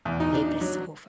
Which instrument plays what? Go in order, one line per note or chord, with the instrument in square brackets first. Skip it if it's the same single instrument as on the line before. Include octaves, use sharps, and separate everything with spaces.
[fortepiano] E2
D#4
D4
F#3